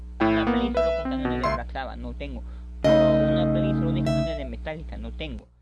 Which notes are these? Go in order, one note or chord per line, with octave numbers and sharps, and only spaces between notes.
A2 E4 G5
A#3 B3
B4 E5
C4
B2
C#2 E5 C6
C#3 A3 D#4 D#5
E5